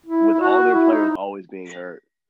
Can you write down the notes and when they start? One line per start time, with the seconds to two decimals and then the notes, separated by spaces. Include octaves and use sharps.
0.06 E4
0.34 E4
0.40 F#4
0.74 E4
0.91 D#4